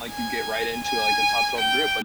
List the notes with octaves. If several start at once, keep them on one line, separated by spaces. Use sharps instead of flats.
G#5
G#5
G5